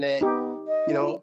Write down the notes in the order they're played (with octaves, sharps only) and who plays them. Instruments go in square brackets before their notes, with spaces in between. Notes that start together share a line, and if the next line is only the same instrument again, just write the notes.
[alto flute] B3 [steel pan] D#4 G4
[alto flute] D#5
[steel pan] E4
[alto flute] F4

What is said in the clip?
that you know,